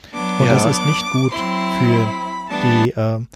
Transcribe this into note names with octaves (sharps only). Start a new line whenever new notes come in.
F#3 B3 D4 D6
D6
F#3 C4 E4 C6
B5
E3 G3 B3 D4 A5